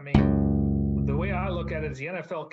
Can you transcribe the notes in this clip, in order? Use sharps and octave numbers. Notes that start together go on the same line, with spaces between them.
C#2 F#2